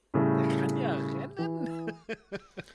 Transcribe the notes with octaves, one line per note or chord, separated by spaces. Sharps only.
A2 C#3 G3 A3
E3